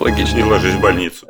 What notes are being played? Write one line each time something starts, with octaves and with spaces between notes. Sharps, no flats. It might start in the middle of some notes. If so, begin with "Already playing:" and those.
D2 G#2 G#5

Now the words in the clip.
логично. ложись в больницу.